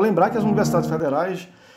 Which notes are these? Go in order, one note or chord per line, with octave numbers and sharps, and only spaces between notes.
D2 D3 D#3 A#3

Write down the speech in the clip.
Lembrar que as universidades federais